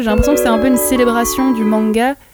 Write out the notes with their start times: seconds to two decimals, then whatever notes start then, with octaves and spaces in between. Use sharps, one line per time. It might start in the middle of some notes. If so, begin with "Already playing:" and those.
0.09 B3 B4
0.23 D5
0.31 F#4 A4 C#5
0.52 D4 D5
0.74 F#4 A4 B5
0.96 D4 C#6
1.17 F#4 A4
1.38 D4 B5
1.60 F#4 A4